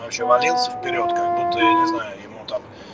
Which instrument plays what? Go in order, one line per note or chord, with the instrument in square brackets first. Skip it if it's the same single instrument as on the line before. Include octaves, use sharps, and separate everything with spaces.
[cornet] B3
F4
[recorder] E4